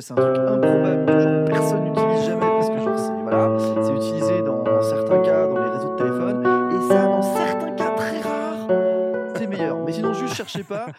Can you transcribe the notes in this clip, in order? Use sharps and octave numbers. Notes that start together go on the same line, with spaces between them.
C3
D#3
D#3
A3
A3
A3
G4
A2
A2
A2
A2
F#3
F#4
B2
F#4
G3
A4
A3
A3
F#3
B4
E3
G4